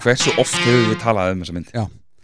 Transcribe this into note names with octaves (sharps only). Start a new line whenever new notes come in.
E3
F3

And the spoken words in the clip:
Hversu oft hefur við talað um þessa mynd?